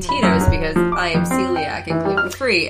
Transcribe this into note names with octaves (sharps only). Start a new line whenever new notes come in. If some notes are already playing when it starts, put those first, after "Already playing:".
B5
F#2
F#3
F3
D6
F2
C4
G5
E3
G3
F6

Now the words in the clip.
Tito's because I am celiac and gluten free,